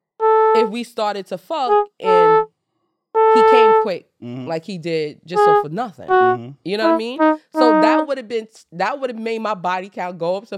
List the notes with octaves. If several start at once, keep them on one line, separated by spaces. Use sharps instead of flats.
A4
G#4
A4
A4
G#4
F#4
E4
D#4
D#4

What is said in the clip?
if we started to fuck and he came quick mm-hmm. like he did just so for nothing. Mm-hmm. You know what I mean? So that would have been that would have made my body count go up to